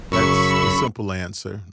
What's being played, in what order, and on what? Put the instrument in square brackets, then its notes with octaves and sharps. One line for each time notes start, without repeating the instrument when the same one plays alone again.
[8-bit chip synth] F#2 E6 [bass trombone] C#3 [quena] B5 [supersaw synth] C#6